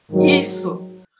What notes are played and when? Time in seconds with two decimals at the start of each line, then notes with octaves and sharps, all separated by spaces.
0.11 G#2 D#3 F#3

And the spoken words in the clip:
isso,